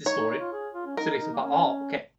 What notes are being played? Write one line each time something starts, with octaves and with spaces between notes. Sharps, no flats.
D#4 C#5
D#4
D#4
F4
G#4
F4
C#4
D#4 A#4
D#4
A#3
C#4